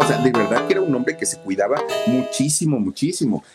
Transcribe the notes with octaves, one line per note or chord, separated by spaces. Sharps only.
D#2 G#3 C4 F4 A4 D5
C#3 E3 A3
D3 G#4 D5
G3 A#3
E4 G#4 D#5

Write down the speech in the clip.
o sea, de verdad que era un hombre que se cuidaba muchísimo, muchísimo.